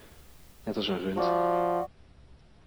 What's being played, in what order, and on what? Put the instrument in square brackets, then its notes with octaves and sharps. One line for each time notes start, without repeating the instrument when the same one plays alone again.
[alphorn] F3 [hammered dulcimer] F#4 D5 E5